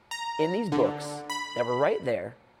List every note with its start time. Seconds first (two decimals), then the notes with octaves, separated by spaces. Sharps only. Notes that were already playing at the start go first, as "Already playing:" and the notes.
0.11 A#5
0.72 D3
1.30 B5